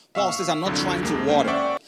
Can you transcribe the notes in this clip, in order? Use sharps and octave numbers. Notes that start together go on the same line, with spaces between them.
E5 F5 C#6 E6
C2 F2 D3 F#3
D#2 G#3 A#3
C#4 C5 G5
D5 E5 F#5 G5 C#6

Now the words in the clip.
Paul says, "I'm not trying to water."